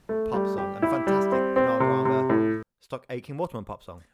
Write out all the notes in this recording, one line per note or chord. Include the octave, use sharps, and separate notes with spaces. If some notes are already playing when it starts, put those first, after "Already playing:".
A3
G3
G4
E4
G3
C4
C4
C3
C3
A2